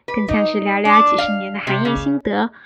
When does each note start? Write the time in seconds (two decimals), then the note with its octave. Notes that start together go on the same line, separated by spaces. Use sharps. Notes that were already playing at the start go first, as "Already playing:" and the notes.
0.08 B4
0.28 D#4
0.85 D4
1.18 F5
1.67 C3
1.85 C#3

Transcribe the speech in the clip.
更像是聊聊几十年的行业心得，